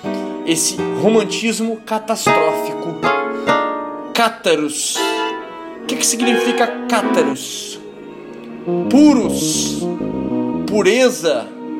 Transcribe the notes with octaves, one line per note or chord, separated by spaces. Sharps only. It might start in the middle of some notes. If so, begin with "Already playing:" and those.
G3 A3 B3 D#4 G4
F3 D#4 G4 F#5 A5
D#4 E4 G#4
C#4 F4 G#4 A4
D4 D#4 F5
E4 G4 A4 F5 A5 B5
E4
D#3 A#3
B3 F4 F#4 A#4 G5 G#5
B3 D#4
A3 B3 C4 E4 F#4 G4
F3
G#2
D#1
C#2
D#3
D2
F3
G#1
C2
B2
E2
E1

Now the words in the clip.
Esse romantismo catastrófico. Cátaros. O que, que significa cátaros? Puros, pureza,